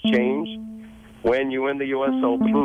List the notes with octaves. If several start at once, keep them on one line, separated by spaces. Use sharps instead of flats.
A3
C4
A3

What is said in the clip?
change when you win the U.S. Open.